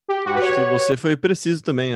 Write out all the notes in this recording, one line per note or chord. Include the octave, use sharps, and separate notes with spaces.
G4
F#4
B4
C#5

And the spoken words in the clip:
Acho que você foi preciso também.